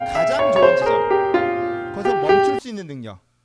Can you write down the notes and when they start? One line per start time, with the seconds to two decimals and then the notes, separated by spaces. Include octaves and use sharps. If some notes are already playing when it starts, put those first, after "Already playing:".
Already playing: F5 G5
0.15 E5
0.39 C#5
0.56 C#5
0.63 C5
0.82 G#4
0.86 A#4
1.10 G4
1.34 F4
2.05 G4
2.29 G4